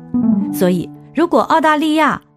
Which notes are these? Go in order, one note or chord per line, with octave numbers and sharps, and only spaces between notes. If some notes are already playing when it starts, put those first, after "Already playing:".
B3
A3
G3
D4